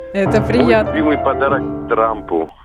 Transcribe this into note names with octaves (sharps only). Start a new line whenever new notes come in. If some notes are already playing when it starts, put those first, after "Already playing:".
Already playing: C5
E1 D2 C3
D5
E5
F5
E5
G4
D2 D3 A3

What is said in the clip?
Это Мой приятно. любимый подарок Трампу.